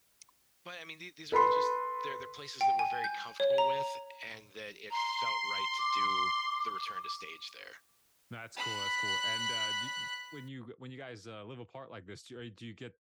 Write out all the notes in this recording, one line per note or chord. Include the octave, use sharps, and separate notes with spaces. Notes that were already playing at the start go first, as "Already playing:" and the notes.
A4 B4 B5 C6
G5
G#5
G6
C#5
A#5
A#5 C6
D6
B5 F#6